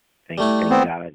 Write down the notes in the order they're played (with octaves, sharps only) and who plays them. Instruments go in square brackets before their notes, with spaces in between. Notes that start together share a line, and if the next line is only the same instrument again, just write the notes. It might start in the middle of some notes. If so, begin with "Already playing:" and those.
[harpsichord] G3 A3 E4
[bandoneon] B3 C4